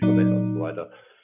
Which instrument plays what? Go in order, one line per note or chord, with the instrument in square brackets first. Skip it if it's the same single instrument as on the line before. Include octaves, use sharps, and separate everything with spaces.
[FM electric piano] A#2 F#3 D#4 D5